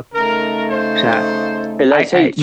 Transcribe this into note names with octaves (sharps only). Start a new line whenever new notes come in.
C#3 A3 D#4 A#4
C5